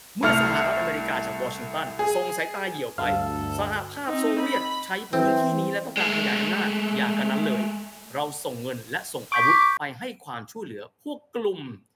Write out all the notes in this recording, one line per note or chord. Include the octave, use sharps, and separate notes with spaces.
C2 A3 F6 C#7 F7
G#4
D2 G2 A4 F5
C4 D#4
B5
E3 C4
G#3 A3
C#6 D6 G6 B6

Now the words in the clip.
เมื่อสหรัฐอเมริกาจากวอชิงตันส่งสายตาเหี่ยวไปสหภาพโซเวียตใช้พื้นที่นี้และต้องการขยายอำนาจอย่ากันนั้นเลยเราส่งเงินและส่งอาวุธไปให้ความช่วยเหลือพวกกลุ่ม